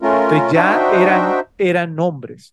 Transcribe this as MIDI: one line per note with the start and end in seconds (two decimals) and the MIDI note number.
0.02 0.52 57
0.02 0.52 61
0.02 0.52 65
0.02 0.52 70
0.55 1.40 62
0.55 1.40 63
0.55 1.40 66
0.55 1.40 72
0.55 1.40 76
0.55 1.40 79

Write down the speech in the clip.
Entonces ya eran, eran nombres.